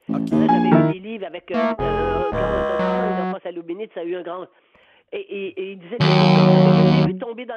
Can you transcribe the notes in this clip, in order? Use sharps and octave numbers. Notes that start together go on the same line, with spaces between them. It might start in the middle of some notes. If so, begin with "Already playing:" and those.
A1
D#2
A#1 G#5
D#3 E4
A3 A#3
F1 G#4
D1 C#2
F#3
D#2 F#3